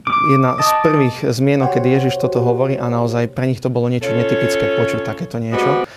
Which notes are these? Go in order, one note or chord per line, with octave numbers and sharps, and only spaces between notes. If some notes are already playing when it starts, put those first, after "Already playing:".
D6
D#5 A5
F#4 G4 C5 C#5 F#5
C#4 F4 A4 C#5
G3 G#3 B3 C4 F#4